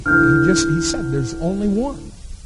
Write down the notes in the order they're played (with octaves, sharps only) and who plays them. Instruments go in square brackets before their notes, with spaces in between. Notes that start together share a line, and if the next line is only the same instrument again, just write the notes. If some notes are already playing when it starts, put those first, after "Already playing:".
[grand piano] D2 E3 [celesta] F6 G6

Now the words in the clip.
He just, he said, there's only one